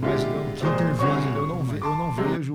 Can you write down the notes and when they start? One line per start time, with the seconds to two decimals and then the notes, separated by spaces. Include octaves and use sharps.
0.02 D3 G#3 B3 E4 F4 G4
0.62 D#2 A#2 G#3 C5 D#6
0.99 C2 C#4 F#4 C#5 C#6
1.35 C#6
1.82 A5 C6 D6
2.18 C3 F#3 G#3